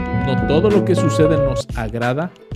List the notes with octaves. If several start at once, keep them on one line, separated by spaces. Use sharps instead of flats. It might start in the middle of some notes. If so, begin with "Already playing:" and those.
Already playing: F#3 B3
A2
A2
A2
C#4 C#5
C#5